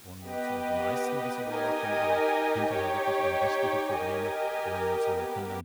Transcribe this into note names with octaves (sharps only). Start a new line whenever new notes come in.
B3 G4 B4 D#5
D#4 G4 A#4 D#5 G#5
D#4 G4 C#5 G5
G4 A#4 D#5 G#5
B3 G4 A#4